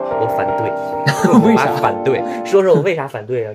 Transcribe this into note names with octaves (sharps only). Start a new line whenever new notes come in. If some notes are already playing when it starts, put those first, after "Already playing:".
Already playing: C3 E3 G3 D4 C5
A#4
A#4
A#4
A#4
A#4
A4
A#2 G3 D4 A4
F4
F4